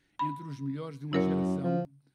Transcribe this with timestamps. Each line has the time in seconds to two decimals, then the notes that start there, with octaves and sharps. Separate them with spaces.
0.19 B5
1.13 F#2 E4 A#4 C#5
1.64 F3